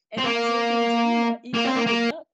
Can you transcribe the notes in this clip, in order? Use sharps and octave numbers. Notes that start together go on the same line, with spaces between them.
C4
A#3
A#3
C4
A#3
A#3